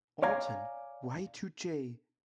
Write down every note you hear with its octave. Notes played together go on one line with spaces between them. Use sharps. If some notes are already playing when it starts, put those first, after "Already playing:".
C#5 D5 F5 G#5 A#5